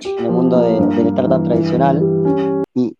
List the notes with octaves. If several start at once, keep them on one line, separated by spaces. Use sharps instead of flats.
G4
F3
A#3
G2
G2
E3
E3
E3
G3
C#4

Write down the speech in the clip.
en el mundo de, del startup tradicional. Y,